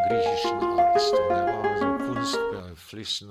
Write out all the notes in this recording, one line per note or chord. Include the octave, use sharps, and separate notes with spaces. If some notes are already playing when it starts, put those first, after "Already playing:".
Already playing: F5
A#4
G#5
F4
F4
F5
G#4
C5
F4
G#4
G#4
C#4
C#4
C#4
A#4